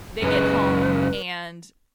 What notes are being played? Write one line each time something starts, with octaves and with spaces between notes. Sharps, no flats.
F#2 C#3 G#3 B4